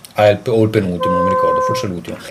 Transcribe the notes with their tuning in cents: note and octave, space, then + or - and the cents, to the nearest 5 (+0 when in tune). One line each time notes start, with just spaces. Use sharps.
C5 -30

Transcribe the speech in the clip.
Ah, o il penultimo, non mi ricordo, forse l'ultimo.